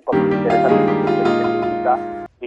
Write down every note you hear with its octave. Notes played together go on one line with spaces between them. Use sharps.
G2 D#3 G3 A#3 G4
G3 G4
F4 F5
G2 D#3 G#3 A#3 G#4
G3 G4
F4
A#2 G#3 D#4 F4
F4
F4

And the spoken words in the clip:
comienza a interesarse por cuestiones de física, de